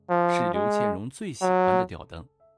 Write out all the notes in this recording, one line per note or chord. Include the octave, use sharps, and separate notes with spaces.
F3
G#3
F#3